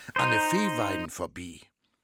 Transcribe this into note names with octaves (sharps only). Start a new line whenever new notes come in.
D#4 C5